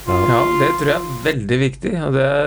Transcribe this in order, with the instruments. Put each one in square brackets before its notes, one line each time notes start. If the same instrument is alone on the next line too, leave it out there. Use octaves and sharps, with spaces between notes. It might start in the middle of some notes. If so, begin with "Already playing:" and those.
[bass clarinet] F4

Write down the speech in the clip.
Ja. Ja, det tror jeg er veldig viktig, og det